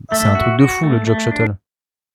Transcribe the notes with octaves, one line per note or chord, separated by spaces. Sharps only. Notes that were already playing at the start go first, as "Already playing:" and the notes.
A3 E5
F#4
F#4
A3
A3
D4